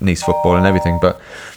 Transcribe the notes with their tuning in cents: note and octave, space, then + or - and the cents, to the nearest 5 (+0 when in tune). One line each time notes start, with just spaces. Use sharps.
D5 +35 G5 +0 A#5 +0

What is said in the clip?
Nice football and everything. But